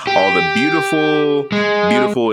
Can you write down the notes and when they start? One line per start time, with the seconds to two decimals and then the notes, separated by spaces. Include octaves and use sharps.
0.07 G4
1.52 G#3